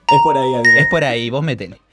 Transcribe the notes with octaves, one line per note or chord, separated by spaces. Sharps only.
A#5
A#6